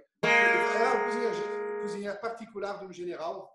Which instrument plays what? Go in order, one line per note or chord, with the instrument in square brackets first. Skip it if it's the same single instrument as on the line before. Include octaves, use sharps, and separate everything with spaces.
[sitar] G#3 A#3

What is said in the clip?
era o cozinheiro, cozinheiro particular general.